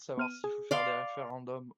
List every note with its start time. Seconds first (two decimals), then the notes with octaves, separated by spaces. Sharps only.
0.17 B3 F6 D#7
0.44 G#4
0.71 D5 F5 C6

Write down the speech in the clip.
savoir s'il faut faire des référendums